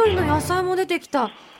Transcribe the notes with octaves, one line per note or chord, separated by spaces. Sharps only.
F2
F#2
A#2
F2
D3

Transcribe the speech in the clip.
緑の野菜も出てきた。